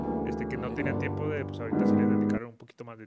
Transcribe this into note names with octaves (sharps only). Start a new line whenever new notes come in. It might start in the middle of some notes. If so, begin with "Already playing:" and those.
Already playing: D2 C#3 E3 G3 A#3
G1 G2 D3 G3 A#3
G#2 D#3 G3 B3